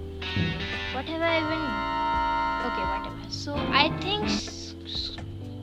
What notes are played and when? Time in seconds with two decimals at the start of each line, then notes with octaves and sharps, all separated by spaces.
0.23 F#3
0.36 G2 E3
0.60 G3 D4
1.27 A#4 D5 E5 A#5 C6 F#6
3.56 D#2 C3 F3 C#4 C6
3.90 D#3 A4
4.22 G#3 B3 D4 G4 A4 E5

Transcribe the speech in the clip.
What have I even. Okay, whatever. So I think.